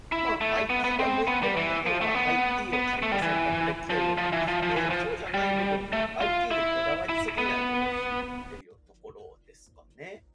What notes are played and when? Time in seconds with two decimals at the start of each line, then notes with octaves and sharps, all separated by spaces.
0.12 E4
0.41 A3
0.70 B3
0.84 B3
0.99 C4
1.28 B3
1.43 G3
1.57 E3
1.86 F3
2.01 A3
2.15 B3
2.73 B3
3.03 A3
3.12 G3
3.22 E3
3.90 F3
4.18 F3
4.32 E3
4.48 F3
4.62 F3
4.76 E3
4.90 F3
5.34 G3
5.93 A3
6.21 F4
6.51 E4
7.09 E4
7.38 B3